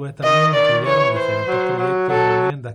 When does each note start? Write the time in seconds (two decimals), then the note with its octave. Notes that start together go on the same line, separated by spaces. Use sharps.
0.24 D#3 D#5
0.54 D#3 D5
0.86 E3 C#5
1.17 C5
1.48 F#3
1.78 F#3
2.09 F#3 A4